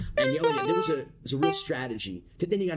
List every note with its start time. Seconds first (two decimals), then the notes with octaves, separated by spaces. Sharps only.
0.17 D5
0.24 C5
0.44 A#4
0.50 A4
0.58 G4
0.65 A4
1.43 G4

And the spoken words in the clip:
and oh yeah there was a there was a real strategy to, then you got